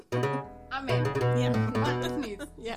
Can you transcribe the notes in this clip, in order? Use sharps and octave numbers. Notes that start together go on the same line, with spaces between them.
B2
C#3
B2
C#3
C#3
B2
A2
A2
B2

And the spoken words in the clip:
Amen. Ja. Maar of niet? Ja.